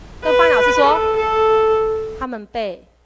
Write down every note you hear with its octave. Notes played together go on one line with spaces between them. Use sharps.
B4
A4
A4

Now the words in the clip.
跟方老师说，他们被